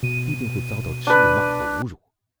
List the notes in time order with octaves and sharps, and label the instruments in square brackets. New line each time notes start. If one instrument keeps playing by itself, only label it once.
[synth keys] B2 D#7
[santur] D4 B4